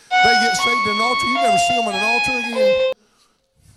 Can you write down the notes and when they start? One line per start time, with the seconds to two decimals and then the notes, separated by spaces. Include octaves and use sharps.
0.13 F#5
0.62 C#6
1.38 F5
1.92 G#5
2.55 C5